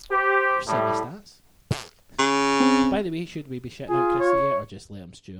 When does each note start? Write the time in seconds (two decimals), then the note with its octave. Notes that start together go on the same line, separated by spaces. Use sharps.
0.10 G4 C5
0.67 A2 G3
2.19 C#3
2.60 C4
3.89 F4 G#4
4.19 C#5